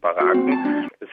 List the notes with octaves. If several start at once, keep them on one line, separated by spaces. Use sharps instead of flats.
F#4
C4
A5
D4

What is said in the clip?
Baracken. Das